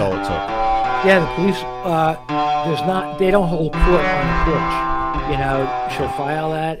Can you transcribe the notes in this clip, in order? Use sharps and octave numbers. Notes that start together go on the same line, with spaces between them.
G2
A2
B2
D3
C3 E3
G3
D3 F#3
F#3
C3 E3
C3 E3
D3
C3
B2
C3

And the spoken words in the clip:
all it took. Yeah, the police. Uh, there's not. They don't hold court on the porch. You know, she'll yeah. file that